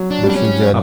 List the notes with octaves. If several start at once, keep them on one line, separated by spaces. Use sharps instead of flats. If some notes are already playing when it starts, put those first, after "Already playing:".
Already playing: F#3
D4
G3
D4
C#4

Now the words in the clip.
Вообще идеально.